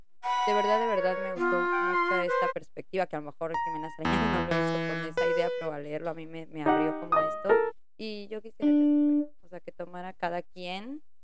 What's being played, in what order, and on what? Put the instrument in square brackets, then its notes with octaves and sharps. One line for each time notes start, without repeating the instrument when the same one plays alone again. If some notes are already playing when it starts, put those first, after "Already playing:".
[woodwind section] F#5 [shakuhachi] B5
[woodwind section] A#4 B4 C#5
[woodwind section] B3 [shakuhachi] F4
[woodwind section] F#5 G5
C6
[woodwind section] B4 [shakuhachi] C5
[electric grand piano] A#5
E2
E3
B4
[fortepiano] D#4 G4 F#5
D#5 D#6
A4 A#4
[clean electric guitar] D4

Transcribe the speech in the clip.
de verdad, de verdad me gustó mucho esta perspectiva, que a lo mejor Jimena Sarañano no lo hizo con esa idea, pero al leerlo a mí me, me abrió como esto. Y yo quisiera que así fuera. O sea, que tomara cada quien